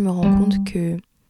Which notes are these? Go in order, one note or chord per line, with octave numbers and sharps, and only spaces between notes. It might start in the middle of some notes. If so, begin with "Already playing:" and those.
G3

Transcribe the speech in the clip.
me rends compte que